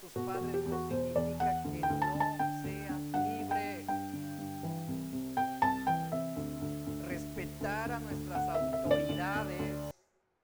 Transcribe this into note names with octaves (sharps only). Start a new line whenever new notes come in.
B2 F#4
F#4
E2
G4
E2
F#4
B2 C5
E2 D5
E2 F#5
D2
G5
D2
A5
D3
A5
D3 G5
D2
D3
G2 F#5
G2
G5
G2
G2 G5
D3
G2
E3
C2
C3
C3 G5
C2 A5
E3 G5
C3 E5
D2
D2
D2
D2
D2
D2
D2
D2
D2 F#5
E5
C3
E5
D2
D5
D2
D2
D2